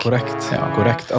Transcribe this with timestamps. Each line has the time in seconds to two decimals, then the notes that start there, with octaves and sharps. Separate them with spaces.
0.14 A2 C#3
0.53 C#3 E3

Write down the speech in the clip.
Korrekt. Ja. korrekt.